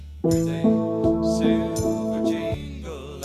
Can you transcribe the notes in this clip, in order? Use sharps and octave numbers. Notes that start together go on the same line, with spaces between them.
E3
A3
E4
A3
E4
E4